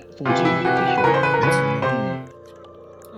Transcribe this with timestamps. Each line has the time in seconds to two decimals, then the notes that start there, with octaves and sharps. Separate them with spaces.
0.25 C3 E3 F4
0.45 E4
0.65 C3 E3 F#4
0.76 G4
0.87 F#4
0.98 B4
1.04 C#3 E3 A#4
1.14 C5
1.23 B4
1.34 A#4
1.43 C#3 E3 B4
1.82 C3 C5